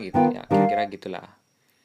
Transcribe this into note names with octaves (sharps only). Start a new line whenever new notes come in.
D#3 B3 F4 G5
D#3 G3 D4 G4 F5